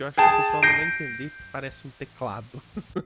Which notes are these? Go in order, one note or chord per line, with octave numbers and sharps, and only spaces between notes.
G#4 G5 A5
G6 A#6 C7 D7